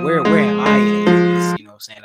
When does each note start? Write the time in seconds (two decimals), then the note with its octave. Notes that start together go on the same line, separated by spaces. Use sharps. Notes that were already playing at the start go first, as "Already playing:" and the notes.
Already playing: F3 D#6
0.25 G#3
0.66 G#3
1.06 F3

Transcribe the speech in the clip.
Where where am I in, in this? You know what I'm saying?